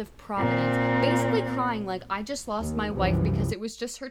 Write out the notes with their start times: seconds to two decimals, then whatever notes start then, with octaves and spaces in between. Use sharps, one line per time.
0.38 A#2 C4
2.60 D#2
2.94 C2 F#2 C3 E3 F3